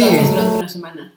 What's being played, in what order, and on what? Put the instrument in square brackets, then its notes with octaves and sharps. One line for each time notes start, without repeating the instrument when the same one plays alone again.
[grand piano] A3
F#3
A3